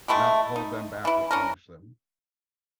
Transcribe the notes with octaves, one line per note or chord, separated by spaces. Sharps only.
G#3 A3 E4 G4
D#4
E3 E4
C#4 D4 A#4